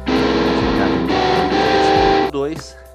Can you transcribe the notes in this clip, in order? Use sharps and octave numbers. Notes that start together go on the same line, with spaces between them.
C4 E4 G#4 A#4
D4 F#4 G4 B4 F#5
D#4 G4 A4 B4 C5 G5